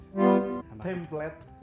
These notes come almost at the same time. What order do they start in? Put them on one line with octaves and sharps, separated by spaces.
G3 F4 B3